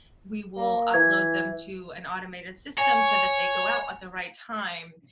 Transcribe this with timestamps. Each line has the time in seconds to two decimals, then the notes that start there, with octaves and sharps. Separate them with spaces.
0.57 A#3
0.94 E3 G#6
2.78 C#5 G#5